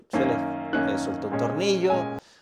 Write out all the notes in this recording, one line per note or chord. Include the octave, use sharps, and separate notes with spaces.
F#2 D#3 A#3 C#4
F#2 D#3 A#3 C#4 F#6
A#2 G#3 C#4
A#2 G#3 C#4 G#5